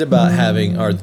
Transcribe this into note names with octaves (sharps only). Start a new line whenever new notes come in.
F#3
F3